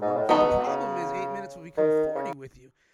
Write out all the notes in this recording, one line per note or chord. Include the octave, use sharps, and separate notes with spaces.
G#2
A2
B2 B3 D#4 F#4 A4
C#3
D#3
C#3